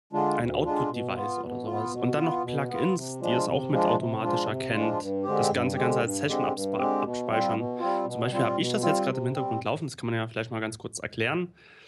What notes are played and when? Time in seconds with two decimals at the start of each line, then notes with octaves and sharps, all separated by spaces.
0.13 D3 G#3 D4 F4
0.39 D2
0.65 D3 G#3 D4 F4
0.90 B2
1.15 B3 F4
1.41 B2
1.66 F4
1.71 B3
1.92 B2
2.17 B3 F4
2.43 B2
2.69 B3 F4
2.94 C3
3.20 F3 G#3 D4 F4
3.46 C3
3.71 F3 G#3 D4 F4
3.97 C3
4.22 F3 G#3 D4 F4
4.47 C3
4.73 F3 G#3 D4 F4
4.99 G2
5.24 D3 G#3 C4 G4
5.49 G2
5.75 D3 G#3 C4 G4
6.01 G2
6.27 D3 G#3 C4 G4
6.53 G2
6.77 D3 G#3 C4 G4
7.03 B2
7.29 G3 C4 F4
7.55 B2
7.79 G3 C4 F4
8.05 B2
8.31 G3 C4 F4
8.57 B2
8.82 G3 C4 F4
9.08 C3
9.34 G3 C4